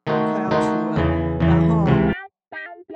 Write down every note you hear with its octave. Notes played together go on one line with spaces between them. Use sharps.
D#3 A3 D#4 F#4 C5
D#3 A3 D#4 F#4 C5
E2 C#3 E3
E2 C#3 E3
C#2 C3 E3